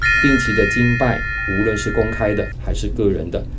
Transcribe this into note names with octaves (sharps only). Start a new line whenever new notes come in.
F6 A6 A#6 C7 D#7